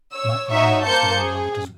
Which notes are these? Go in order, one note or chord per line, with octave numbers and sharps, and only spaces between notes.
C#5 E6
D#4 F#4 C#5 E5 C#6
A#3 A#4 C5 A5 G6 C#7
G#4